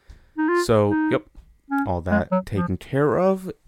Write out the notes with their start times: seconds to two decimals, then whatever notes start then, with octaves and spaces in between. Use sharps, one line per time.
0.38 D#4
0.49 F4
0.90 D#4
1.70 C#4
2.11 G#3
2.32 F#3
2.52 F3